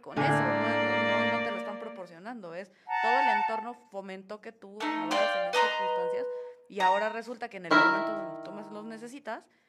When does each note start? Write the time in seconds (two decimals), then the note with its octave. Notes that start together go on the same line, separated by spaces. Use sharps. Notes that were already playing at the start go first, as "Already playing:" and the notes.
0.16 A2 D3 A#3 D5 G#5
2.87 F#5 A5 A#5
4.80 A3 D#4
5.11 D5 F5 G5 C6
5.53 B4 D#5 A#5 C6
6.80 A#5
7.71 D#3 E4 A#4 E5